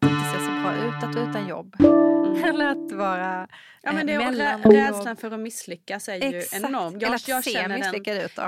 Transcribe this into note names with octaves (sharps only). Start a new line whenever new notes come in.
D3
D4 E4 D5
A3 G#4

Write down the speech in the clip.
det inte ser så bra ut att vara utan jobb. Eller att vara Ja, men det är, eh, mellan rä, rädslan för att misslyckas är ju Exakt. enorm. Eller att se känner misslyckad ut då.